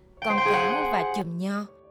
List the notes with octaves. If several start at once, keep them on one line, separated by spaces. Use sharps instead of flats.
G5
C5
G5
G#4
F#5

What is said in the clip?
con cáo và chùm nho